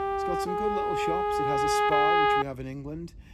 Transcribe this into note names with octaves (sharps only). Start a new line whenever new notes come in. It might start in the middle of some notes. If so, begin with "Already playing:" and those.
Already playing: G4
G#4
G#4